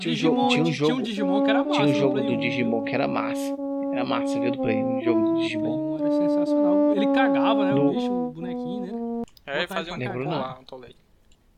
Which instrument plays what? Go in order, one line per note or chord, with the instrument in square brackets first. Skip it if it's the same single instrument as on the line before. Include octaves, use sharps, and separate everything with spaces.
[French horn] B3
C#4
D4
C#4
C#4
C#4
C4
E4
D#4
D4
D4
C#4
B3
B3
A#3